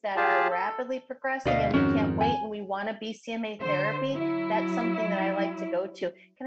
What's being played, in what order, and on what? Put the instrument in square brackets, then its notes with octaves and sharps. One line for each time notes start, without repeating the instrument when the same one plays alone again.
[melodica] F4 G4 G#4 A5
A4
[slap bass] D2 B2 [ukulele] D5 D#5 F5
[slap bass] F2 G#2 D#3 [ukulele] C#4 F#4
[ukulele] G#5
[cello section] D3 C5
F#3 E4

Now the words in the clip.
that are rapidly progressing and we can't wait and we want a BCMA therapy, that's something that I like to go to. Can